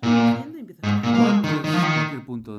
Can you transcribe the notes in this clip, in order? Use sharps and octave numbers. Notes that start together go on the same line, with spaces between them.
A#2
G#2
A#2
A#3
G#3
D#3
D#3
F3
D#3